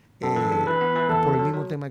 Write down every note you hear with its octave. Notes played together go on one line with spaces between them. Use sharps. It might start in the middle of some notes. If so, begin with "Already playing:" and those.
F#2 A4
E3
D4
E3 B4
B3
E3
E2 A4
D3
F#3
F#3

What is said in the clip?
eh, por el mismo tema